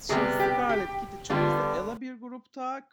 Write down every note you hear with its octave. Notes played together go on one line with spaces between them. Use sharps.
C3 G3 B3 G#4
G4
G4
D3 G3 B3 F4